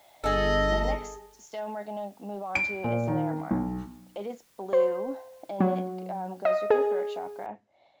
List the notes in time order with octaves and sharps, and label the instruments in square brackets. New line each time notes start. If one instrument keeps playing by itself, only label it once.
[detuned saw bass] G1 [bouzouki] G#4 A4 [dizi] D#5
[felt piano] D7
A#2
D#3
B1
[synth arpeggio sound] C5
F#3
D#5
G#4